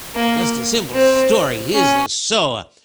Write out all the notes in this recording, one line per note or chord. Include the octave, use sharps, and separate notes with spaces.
A#3
C4
C#4